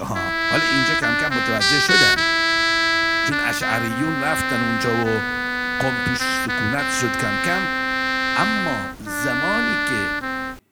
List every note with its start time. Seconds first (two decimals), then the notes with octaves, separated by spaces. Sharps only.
0.16 E4
1.02 D4
1.31 C4
1.60 G4
1.89 F#4
2.17 E4
3.32 D4
3.61 C4
3.89 C4
5.05 B3
6.19 C4
6.48 B3
6.77 C4
9.07 D4
10.22 C4